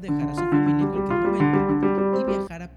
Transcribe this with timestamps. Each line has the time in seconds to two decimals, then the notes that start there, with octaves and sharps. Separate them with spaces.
0.08 D3
0.22 D3
0.38 F4
0.52 D3
0.66 D3
0.81 G3
0.96 G3
1.10 F4
1.25 G3
1.40 D3
1.53 G3
1.69 D3
1.83 G3
1.98 G3
2.13 C4
2.28 G3